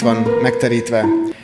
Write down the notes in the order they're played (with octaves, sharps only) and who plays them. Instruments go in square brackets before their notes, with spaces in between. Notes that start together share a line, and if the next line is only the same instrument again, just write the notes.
[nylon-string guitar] A#3
A#4 B4
[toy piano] E4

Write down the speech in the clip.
van megterítve